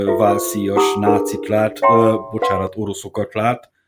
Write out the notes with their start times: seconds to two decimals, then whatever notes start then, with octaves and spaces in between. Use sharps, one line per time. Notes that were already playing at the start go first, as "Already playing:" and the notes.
0.07 E4 F4 A4 B4 E5
0.28 F4 C5 C#6
0.76 D#4 G4 F#5 A#5 D6 D#6
1.05 D4 E4 G#4 A#4 B4
1.82 C#5 E5 F#5 G5 A#5 C6
2.42 B4 F5 F#5 C6